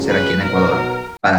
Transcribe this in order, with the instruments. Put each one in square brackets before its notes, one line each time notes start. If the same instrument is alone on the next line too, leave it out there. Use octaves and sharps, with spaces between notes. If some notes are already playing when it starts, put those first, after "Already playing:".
Already playing: [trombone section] C#2 C#3 F#3 C#4 G#4
[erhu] B4
[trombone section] B1 B2 F#3 B3 F#4 [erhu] A#4